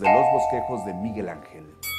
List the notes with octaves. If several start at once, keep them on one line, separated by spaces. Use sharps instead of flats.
D#5 F5 F#5 G#5 A5 C6